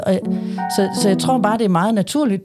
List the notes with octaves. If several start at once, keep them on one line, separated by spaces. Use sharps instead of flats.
F#3 A3
F#5 G5 A#5
E3 B3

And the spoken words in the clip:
Og, så, så jeg tror bare, det er meget naturligt.